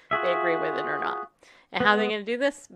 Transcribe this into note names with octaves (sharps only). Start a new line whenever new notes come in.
F4 F#4 G#4 E5
G#3 B3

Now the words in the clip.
they agree with it or not. And how are they going to do this?